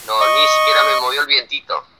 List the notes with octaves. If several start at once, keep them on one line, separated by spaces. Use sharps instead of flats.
D#5 C#6